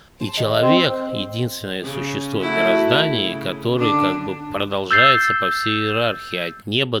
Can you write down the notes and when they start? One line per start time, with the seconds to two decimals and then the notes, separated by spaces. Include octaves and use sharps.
0.20 C5 A5
0.37 D#3 G#3 B3
0.62 C4
1.83 C#3
2.40 A3 E4 F#4
3.22 C#3
3.75 D3 D4
4.91 E6 G6 A6 C7